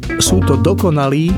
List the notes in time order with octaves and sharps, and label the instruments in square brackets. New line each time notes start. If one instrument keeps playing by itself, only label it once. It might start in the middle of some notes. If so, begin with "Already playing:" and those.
[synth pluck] E4
[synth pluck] G#1 [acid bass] F#2
[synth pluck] A#3